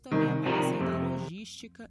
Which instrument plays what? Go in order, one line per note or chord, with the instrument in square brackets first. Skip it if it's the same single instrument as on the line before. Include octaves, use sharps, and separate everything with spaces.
[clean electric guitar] C2 [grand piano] D#3
[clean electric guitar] C3 D#3 G3 [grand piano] F3
[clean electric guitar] F2 [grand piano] C3